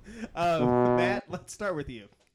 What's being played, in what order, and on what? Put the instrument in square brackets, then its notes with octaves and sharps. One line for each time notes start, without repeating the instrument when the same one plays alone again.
[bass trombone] B2